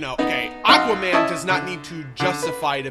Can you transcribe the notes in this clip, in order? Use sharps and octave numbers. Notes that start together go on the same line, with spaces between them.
B3 D#4
B1 D#4 F5 F#5 C6
C#4 E4 C#5 D#5 A5
D3
D3
B4